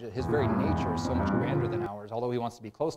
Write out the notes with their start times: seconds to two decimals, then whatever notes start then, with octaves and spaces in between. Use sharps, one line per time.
0.19 E2
0.29 A#2
0.39 A2
0.48 G2
0.58 F2
0.67 E2
1.05 F2
1.15 F2
1.19 G2
1.33 A#2
1.43 D3
1.52 F3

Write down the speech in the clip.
His very nature is so much grander than ours, although he wants to be close